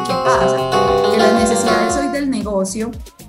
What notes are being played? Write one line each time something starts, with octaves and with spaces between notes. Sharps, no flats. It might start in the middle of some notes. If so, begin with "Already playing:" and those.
Already playing: F#4 G#4
C4
C3
C3
C3
G2 F#4 G#4
G2
G#3
G2 F4 G4
G2
A#3
F#3 F4